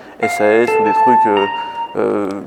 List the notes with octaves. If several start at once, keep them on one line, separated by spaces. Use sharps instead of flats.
F5
A4
A5
A#5